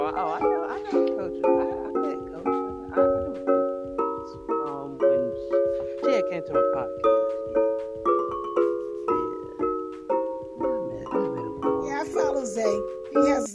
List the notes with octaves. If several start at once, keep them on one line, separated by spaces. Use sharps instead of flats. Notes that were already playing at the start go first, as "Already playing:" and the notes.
Already playing: D#4 G#4 B4
F#5
D#4 G#4 B4 G#5
C#4 F4 G#4 C5
C#4 F4 G#4 C5 A5
C#4 F#4 A#4
C#4 F#4 A#4 G#5
C#4 F#4 A#4 C#5
C#4 F#4 A#4 C#5
E4 G4 A#4 B5
E4 G4 A#4
F4 G#4 C#5 C6
F4 G#4 C#5
D#4 F#4 A#4 C#5
D#4 F#4 A#4 C#5
E4 A4 C#5 D#6
E4 A4 C#5
F4 G#4 B4 D6
C6
C#6
C#6
F4 G#4 B4 C6
D#4 F#4 A#4 B5
D#4 F#4 A#4
E4 G4 C5 A#5
E4 G4 C5
C6
C#4 E4 G#4 B4 B5
B5
C#4 E4 G#4 B4 C#6
F#4 A4 C5
F#4 A4 C5 C#6
D4 G4 A#4 C#5